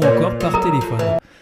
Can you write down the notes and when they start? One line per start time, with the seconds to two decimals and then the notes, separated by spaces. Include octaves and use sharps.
0.02 A#2 B4 C#5 D5
0.40 F#3
0.54 A#4 A#5 D#6
0.81 F2
0.99 E3 B4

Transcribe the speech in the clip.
encore par téléphone.